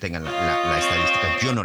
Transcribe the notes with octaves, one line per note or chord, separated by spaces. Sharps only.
F4 C#5 D#5 F5
C4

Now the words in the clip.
tengan la estadística, yo no